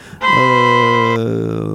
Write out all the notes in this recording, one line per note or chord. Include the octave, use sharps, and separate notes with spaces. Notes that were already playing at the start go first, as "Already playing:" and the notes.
C5 B5